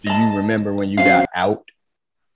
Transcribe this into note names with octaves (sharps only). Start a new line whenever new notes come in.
D#5 A5
F#3 C4 C#4 F5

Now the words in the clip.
Do you remember when you got out?